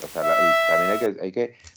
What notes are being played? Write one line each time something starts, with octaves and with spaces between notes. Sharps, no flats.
E5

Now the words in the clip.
O sea, también hay que, hay, que,